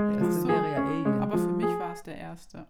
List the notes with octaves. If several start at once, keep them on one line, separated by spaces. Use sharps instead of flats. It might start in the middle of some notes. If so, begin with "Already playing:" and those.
Already playing: G#3
F3
G#4
C#4
G#3
F3
G#4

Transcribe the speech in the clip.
Der erste so. wäre ja Alien. Aber für mich war es der Erste.